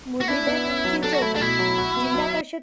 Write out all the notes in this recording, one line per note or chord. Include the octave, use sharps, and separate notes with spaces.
F#4
D4 E4
B3
C#4
F#3
D4 A4
F#4
A3 E4
D4
B2 E4
F#3
F#4
B3
F#3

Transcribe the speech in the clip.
मुरलीधर चिंचोळकर जिल्हा परिषद